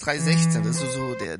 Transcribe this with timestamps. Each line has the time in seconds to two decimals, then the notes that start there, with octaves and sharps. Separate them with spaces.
0.17 E3
0.78 C5